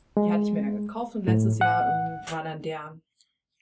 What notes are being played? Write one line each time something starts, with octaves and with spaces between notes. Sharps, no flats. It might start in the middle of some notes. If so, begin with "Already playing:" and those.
G#3
A2
F#5